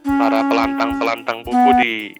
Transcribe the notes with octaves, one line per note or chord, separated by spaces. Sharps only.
C#4
B3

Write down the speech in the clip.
para pelantang-pelantang buku di